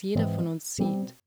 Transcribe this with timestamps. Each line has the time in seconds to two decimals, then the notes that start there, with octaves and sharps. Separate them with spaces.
0.15 G#2 E3 G#3 C4
0.78 B2 G3 C4